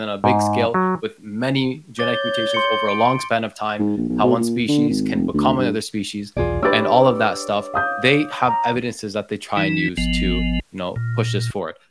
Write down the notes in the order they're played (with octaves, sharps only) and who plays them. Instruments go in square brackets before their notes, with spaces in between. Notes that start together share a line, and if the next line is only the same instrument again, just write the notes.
[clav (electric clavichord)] G#2
F#3
[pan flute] C#5 [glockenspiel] D6 A6 G7 [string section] G6
[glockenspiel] C6 C#7
D7
[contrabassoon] G#2
A#1
B1
B2
A#2
D3
G#1
F1
D2
G2
[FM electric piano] B1 E2 [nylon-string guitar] F4 G#4 D5
[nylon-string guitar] D4 G4 B4 [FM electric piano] C#5 D6 [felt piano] E6 A6
[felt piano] F5 D#6 G6
[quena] A#5
[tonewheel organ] E3 D#4
G#1 F3 B3
A#2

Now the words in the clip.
then a big scale with many genetic mutations over a long span of time. How one species can become another species, and all of that stuff they have evidences that they try and use to you know push this forward.